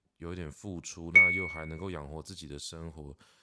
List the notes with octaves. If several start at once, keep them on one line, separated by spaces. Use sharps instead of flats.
C#7